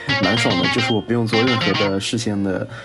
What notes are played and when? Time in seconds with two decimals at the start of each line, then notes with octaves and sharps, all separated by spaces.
0.09 C#4
0.24 C4
0.37 A#3
0.51 C4
0.65 C#4
0.79 C4
1.34 C4
1.48 C4
1.62 F3
1.76 D#3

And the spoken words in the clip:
蛮爽的，就是我不用做任何的事先的